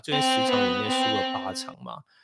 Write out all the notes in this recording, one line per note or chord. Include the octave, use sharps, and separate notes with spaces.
C4
B3
C4